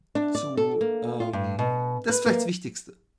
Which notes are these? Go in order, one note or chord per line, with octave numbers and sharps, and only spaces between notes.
D4
D5
A4
A#3
F4
G2
B2
B4
A#3